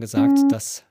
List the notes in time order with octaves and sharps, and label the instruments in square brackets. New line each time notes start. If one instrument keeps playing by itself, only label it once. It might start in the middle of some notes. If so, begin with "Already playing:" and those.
[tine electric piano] C#4